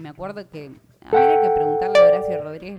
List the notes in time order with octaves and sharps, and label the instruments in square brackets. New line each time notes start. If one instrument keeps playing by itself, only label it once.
[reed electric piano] A4 F#5 G5
[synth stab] D5